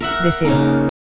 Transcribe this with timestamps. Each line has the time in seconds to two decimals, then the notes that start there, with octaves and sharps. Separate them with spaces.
0.01 A#4 E5 F#5
0.45 C#3 A#3 D#4